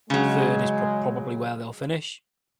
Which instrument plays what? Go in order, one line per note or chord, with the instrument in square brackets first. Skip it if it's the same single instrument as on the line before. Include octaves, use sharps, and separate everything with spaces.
[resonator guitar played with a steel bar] C#3 F#3 [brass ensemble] G#3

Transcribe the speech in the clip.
third is pro- probably where they'll finish,